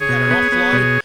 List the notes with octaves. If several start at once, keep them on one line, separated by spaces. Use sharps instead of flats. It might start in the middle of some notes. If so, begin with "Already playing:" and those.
Already playing: G#4 C#5
B2
B3
B3
B2